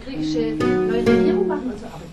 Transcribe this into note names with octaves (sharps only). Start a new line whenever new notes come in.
D#3
F#3 B3
F#3 A#3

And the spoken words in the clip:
griechische neue Regierung machen und so. Aber